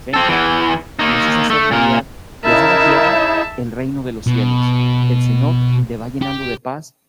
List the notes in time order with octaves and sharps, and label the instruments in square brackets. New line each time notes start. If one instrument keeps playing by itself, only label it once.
[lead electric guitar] C4 A4
E2 E3
A#3 D#4
A3
A#2 A#4
[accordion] C#3 D#4 E4 [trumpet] A#4 [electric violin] E5 A5
[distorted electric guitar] B2
G4